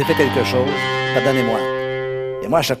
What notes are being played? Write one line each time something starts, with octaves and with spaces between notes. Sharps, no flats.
G2 A#5
G4 C5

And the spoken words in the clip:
ai fait quelque chose, pardonnez-moi. Et moi, à chaque